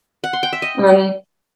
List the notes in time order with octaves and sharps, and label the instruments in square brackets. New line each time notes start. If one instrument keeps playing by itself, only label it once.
[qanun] F#5
C6
G5
E5
D#5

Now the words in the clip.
Und dann